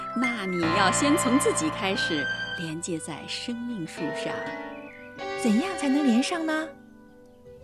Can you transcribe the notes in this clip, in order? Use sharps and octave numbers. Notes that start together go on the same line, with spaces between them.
C7
A#1 D5 C6
G6
A3 C4 A4 A#4
C#4 D4
G4 C#5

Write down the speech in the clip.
那你要先从自己开始，连接在生命树上。怎样才能连上呢？